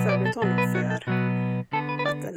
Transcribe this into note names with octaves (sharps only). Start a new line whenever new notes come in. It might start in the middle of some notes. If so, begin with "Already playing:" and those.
Already playing: B2 F#3 B3
D5
A4
B2 F#3 B3 A4
B4
F#4
A4
B2 F#3 B3 F#4
D3 B3 A4
B4
B4
D5